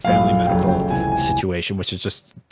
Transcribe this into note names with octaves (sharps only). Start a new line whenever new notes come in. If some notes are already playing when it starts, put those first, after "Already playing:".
A#1 A2 F#3 F5
F1 F2 C#3 F#3 A3 G5
G5
C#2 C3 E3 G#5
G#5